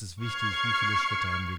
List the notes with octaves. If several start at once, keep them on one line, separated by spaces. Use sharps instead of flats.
C#6 F6 G#6 C7 C#7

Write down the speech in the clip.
ist wichtig, wie viele Schritte haben wir